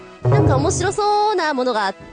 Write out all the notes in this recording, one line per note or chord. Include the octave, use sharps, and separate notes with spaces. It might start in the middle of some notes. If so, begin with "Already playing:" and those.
B2
C#3
G#2
F2